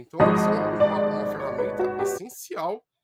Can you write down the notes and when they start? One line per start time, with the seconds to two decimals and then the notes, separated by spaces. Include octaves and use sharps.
0.20 G#1 G#2 F3 G#3 D#5
0.80 D5
1.40 C#5
1.58 B4
1.79 F#4
1.99 G4